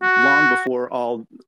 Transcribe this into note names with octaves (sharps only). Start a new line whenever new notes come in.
F#4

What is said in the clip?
long before all